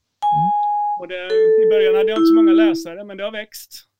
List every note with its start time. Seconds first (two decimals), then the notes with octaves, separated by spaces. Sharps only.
0.22 G#5
1.30 A4
2.16 E4